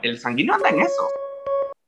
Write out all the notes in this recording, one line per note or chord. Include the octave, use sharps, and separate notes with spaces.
C#5
C#5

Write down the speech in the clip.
El sanguíneo anda en eso.